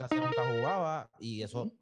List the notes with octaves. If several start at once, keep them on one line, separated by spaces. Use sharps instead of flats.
D#4
D#4
A#4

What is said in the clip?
casi nunca jugaba y eso Ujú.